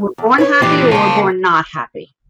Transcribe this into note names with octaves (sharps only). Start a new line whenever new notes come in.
E2
B4 C#5
A#2 E3 G4 B4 D5
C#3 A#3 F5 A5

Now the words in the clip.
we're born happy or we're born not happy